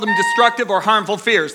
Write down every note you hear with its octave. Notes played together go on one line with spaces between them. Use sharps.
A#5